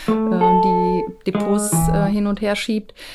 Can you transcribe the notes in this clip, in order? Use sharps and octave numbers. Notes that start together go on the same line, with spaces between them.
A3
A4
G#3
E3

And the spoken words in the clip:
äh, die Depots äh, hin und her schiebt